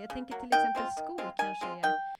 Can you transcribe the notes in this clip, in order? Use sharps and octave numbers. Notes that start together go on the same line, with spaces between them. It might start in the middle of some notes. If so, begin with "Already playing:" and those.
Already playing: F5
C#3
F#3 A#3
D#3 G5
G#3 C4 F4
D#3
G#3 C4 F4
D#3 G#5
G#3 C4 F4
D#3 G5